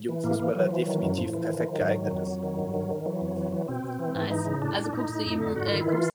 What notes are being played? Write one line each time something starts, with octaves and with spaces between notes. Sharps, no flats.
E3
A2 A#3
E3 A#3
E3 F#3
E3 F3
D#3 F#3
F#2
A2 F3
E3 F3
D#3
D#3
G#2 F#3
D#3
F2
F2
D#3
G2
D#3
D#3
E3 F#3
F2
E3
E3
B2 C4
B2
E3
G#2
E3 D#4
C#3
A2 D4
A2
D4
A2 D#4
A2
F2
D3
G#2 F#4
D#3 F4
E4
E3 F4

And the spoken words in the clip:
jungen Fußballer definitiv perfekt geeignet ist. Nice. Also guckst du ihm, äh, guckst